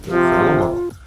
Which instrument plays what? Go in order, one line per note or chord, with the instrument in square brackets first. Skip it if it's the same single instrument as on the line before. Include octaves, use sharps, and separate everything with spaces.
[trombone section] C3 [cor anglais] F3 [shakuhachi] F4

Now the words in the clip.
то все равно мало.